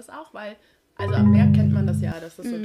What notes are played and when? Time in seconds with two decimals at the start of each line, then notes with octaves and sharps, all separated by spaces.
1.00 G2
1.08 B2
1.17 G#3
1.26 G2
1.35 D3